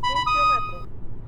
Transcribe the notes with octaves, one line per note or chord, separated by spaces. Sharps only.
B5
B5
D#6